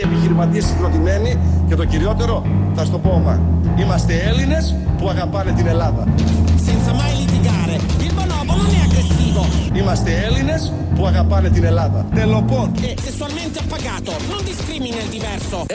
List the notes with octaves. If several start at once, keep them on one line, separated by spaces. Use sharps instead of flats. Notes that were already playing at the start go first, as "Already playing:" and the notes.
G#1 G#2 E3 G#3
E1 E2 C3 E3
E2 C3 D#3 F#3
F#1 F#2 D3
G2 D#3 G3
E2 C3 F3 G#3
A#1 G#2 E3
D2 C#3 F#3
G1 F2 C3 E3
A#1 G#2 F3 A#3
E2 C#3 F3 A3
A#1 A#2 F3
G2 E3 G#3
D#2 C#3 E3
E1 E2 C#3 F#3
D2 C#3 E3 G#3
A#1 G#2 E3 G3
G1 F2 C3 D#3
E2 C#3 F3 A3
G1 G2 D#3 G#3
B1 A#2 F3 A3